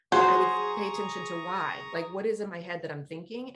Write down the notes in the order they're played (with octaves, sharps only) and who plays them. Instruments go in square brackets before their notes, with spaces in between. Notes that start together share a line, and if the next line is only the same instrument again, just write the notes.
[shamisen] F#3 [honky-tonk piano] G#4 [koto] C5 [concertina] A#5 C#6 D#6